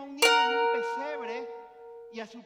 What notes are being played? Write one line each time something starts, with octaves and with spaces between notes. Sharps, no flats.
A#4 F#5